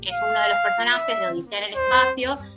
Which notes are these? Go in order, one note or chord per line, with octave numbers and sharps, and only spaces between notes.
F5
E5
C5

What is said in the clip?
es uno de los personajes de Odisea en el Espacio,